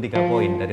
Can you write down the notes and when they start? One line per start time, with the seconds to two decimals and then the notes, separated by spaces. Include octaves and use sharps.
0.15 F3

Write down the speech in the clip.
3 poin dari